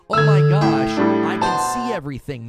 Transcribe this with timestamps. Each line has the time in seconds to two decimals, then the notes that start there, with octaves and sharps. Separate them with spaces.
0.13 D3 E6 G#6
0.61 A2 E5 G5
0.97 A2 G3 D4
1.42 B2 C5 A5 C6